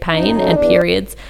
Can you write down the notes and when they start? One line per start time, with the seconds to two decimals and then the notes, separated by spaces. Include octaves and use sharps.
0.12 F#2 D#4
0.32 C#3 F#3 A3
0.52 E2 D4